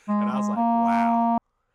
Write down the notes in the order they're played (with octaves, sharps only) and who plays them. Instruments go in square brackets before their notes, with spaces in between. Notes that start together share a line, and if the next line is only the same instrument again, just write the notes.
[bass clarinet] G#3
G#3
A#3